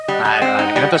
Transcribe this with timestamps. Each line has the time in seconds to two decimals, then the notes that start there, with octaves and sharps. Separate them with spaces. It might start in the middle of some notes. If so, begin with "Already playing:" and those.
Already playing: D#5
0.08 G3 F#5
0.25 G3
0.41 C4 G5
0.59 D#4
0.76 G3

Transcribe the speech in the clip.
Vale, vale. En otros